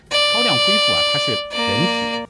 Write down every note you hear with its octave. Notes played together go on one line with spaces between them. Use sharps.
D5
A#3 D5